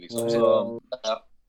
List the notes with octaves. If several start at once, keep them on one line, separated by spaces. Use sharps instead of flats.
A#2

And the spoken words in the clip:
liksom. Så ja.